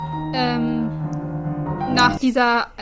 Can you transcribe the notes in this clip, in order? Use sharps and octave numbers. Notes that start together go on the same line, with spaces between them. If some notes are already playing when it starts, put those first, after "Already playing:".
Already playing: D#2 A#5
D#3 A#5
D#2 A5
D#3
D#2
D3 F3
D#2
D3 F3
G1 A#5
G5
G2 D#3
F5